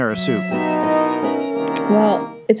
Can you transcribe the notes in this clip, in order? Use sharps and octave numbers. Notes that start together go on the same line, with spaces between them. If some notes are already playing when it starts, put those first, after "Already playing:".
F#3 E5
B2 B3 D#4 F#4 G4
E4 A#4 D#5
C#4 B4 E5
C2 D#3 A#3